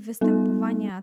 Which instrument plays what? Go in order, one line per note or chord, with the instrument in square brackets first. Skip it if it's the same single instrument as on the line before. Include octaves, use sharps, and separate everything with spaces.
[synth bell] G3 B3 D#4 A4